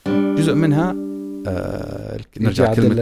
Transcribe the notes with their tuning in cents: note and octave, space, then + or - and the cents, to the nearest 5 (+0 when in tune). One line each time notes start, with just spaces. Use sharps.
G3 +10 D4 -10